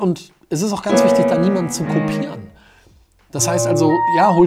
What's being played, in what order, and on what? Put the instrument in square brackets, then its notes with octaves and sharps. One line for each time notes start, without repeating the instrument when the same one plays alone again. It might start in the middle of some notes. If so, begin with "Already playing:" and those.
[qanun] C#3 G#5 [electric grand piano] A#3 B3 E4
[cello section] D#3 G#3 A#3
[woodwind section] A#2
A#5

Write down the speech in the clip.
und es ist auch ganz wichtig, da niemanden zu kopieren. Das heißt also, ja, hol